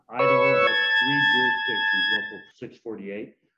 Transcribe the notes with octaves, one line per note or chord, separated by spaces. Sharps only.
B4 C#5 C#6 E6
A5 G#6